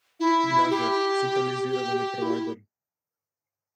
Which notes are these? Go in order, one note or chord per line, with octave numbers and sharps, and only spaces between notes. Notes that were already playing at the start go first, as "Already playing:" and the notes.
E4
G4
G4
G4
E4